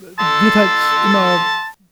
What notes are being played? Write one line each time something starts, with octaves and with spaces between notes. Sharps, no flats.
A5 C6 E6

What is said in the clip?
wird halt immer,